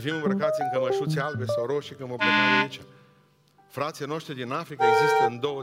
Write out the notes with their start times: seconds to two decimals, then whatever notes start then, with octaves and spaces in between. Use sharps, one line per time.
0.11 F#6
0.26 G3
0.43 D#5
0.61 F#5
0.76 C5
0.90 G4
1.07 D#3
1.20 F#6
1.34 A2
1.49 D5
2.20 G#3 D4
4.81 A4 A#4 G5